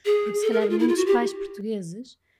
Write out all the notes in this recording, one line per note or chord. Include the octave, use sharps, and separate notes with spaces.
G#4
A4
A#4
G#4
F4
E4
F4
F#4
G4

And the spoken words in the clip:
porque se calhar muitos pais portugueses